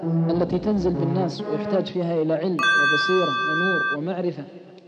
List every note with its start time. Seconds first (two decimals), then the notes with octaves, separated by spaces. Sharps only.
0.02 E3
0.33 B1
0.47 G#1
0.76 C#2
0.94 C#3
1.39 G#3
2.59 D6 G6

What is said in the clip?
التي تنزل بالناس ويحتاج فيها إلى علم وبصيرة ونور ومعرفة